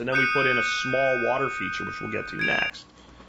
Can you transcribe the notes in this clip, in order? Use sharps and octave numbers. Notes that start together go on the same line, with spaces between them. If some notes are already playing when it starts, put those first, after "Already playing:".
D#6 F#6 G6 C#7 D#7
G#6 D7 F7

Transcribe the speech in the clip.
And then we put in a small water feature, which we'll get to next.